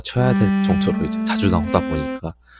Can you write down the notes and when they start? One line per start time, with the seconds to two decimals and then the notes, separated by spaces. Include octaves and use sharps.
0.18 G3
0.93 A3
1.67 C4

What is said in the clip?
쳐야 될 정도로 이제 자주 나오다 보니까